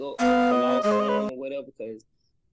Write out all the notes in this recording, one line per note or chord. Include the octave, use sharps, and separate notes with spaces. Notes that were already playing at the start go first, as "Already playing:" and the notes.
B3 F5
D#5
G#3 D#5
C5
D#5
B4